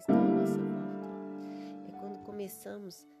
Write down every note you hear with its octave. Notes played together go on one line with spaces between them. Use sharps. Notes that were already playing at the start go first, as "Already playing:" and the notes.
D3 G3 A3 A#3 E4